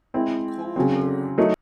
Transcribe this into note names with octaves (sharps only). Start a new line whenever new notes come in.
G#3 C4 E4
C#3 F#3 C4
F#3 A3 D#4